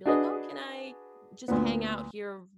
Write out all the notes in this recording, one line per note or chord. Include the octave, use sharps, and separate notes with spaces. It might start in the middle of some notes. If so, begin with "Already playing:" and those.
D4 F#4 G#4 B4 D#5
D2 A#2 B3